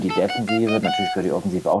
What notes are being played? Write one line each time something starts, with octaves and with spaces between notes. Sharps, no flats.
A4
F#5
F5
D#5
F5
F#5